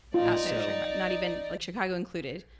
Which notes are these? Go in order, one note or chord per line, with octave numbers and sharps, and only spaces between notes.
D#4 F4 D5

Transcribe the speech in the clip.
outside so, of Chicago. Not even like Chicago included.